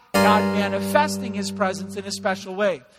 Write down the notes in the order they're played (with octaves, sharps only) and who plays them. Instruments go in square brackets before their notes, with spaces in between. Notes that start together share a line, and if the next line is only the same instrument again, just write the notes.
[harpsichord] G2 A#4 D5 F5 G#5 C6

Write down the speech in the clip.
God manifesting his presence in a special way.